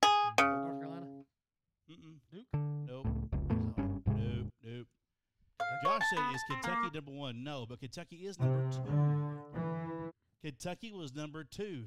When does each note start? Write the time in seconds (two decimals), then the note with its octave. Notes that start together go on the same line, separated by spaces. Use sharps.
0.03 G#4
0.38 C#3
2.54 D3
3.05 C#2 A2
3.33 F1 C#2
3.50 E2 A2 A3 B3
3.77 F#1 G2 C#4
4.06 D#1 G#2 C3 G#3
5.60 F5
5.85 C#5
6.01 A5
6.17 B3
6.34 A5
6.50 C4
6.64 A#3
8.39 C3
8.88 D3
9.54 E3